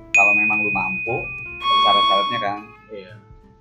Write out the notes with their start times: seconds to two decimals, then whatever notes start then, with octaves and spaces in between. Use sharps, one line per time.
0.14 D#7
1.63 C#6